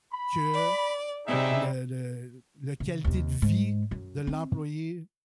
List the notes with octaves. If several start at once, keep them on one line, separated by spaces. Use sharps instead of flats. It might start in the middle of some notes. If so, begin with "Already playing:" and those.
B5
D5
C3 G3 D#4 G#4 E5
C#3
D#2 C3
G#2
F#2
C4